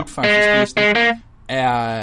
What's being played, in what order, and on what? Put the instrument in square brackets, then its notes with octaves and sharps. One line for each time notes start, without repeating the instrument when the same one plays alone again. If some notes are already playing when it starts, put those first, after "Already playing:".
[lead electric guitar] G#3
G#3
A#3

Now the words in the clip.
nyt faktisk næsten. er...